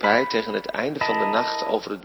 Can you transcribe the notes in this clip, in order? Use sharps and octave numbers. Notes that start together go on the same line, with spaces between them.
B5
E4 A#4 D#5 A5 B5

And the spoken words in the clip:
hij tegen het einde van de nacht over het